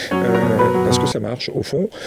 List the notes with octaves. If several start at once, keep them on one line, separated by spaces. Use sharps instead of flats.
F#3 C#4 C#5
F#3
A#4 A#5
B2
F#3 B4 B5
F#3
B2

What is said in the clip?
euh, parce que ça marche au fond.